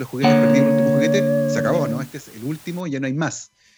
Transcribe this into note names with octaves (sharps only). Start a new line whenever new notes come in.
D3 A#3 C#5 F#5